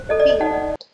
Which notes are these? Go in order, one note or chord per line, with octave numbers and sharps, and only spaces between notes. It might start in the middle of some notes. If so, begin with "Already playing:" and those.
Already playing: C5
A4 D#5
D5
D#5
D#4 F#5